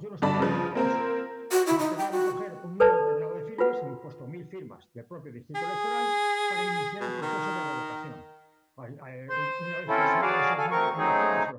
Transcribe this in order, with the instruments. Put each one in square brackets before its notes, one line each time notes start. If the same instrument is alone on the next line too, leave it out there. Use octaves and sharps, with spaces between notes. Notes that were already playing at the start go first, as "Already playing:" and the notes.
[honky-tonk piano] G2 D3 D5 D#5 A5 B5
C#3 F3
A#3 C4 A#4
[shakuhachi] F#4
E4
D#4
G5
F#4
[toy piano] A4 B4 D5 A5
F4 F#4 B4 F#5
[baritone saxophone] G#4
B2
D#3
[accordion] C5 C6
C4 C#4 E4 F4 A4
F#3 F#4 G#4 D5 F5
A4 F5 G#5
D2 F3 C4 A#4 C#6
C#3 F#3 A3 C4 D#4 G#4